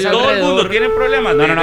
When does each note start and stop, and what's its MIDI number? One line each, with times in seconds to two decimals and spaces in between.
0.74 1.28 69
1.29 1.42 69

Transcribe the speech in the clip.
todo el mundo tiene problemas No, de, no, no.